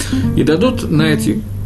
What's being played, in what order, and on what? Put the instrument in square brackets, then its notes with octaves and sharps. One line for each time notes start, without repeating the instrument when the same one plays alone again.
[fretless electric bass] C4
D3 A#3
F2 A#3
C3 A3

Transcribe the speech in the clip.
И дадут на эти,